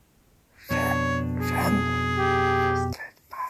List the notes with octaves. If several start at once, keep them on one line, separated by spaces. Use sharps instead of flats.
F2 B2 D4 C#5
G#4
G4